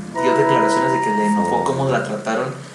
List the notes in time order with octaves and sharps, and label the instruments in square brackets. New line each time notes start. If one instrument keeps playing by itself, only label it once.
[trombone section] E4 B4 [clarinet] A#5
[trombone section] F2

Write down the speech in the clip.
dio declaraciones de que le enojó cómo la trataron